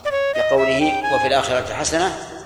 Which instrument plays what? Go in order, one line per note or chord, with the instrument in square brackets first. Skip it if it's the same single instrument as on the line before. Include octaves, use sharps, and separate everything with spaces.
[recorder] D5
C#5
D#5
E5
G5
G#5